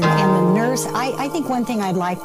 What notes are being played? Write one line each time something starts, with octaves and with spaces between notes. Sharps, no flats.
D#3 G#3 D#4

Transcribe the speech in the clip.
and, and the nurse. I, I think one thing I'd like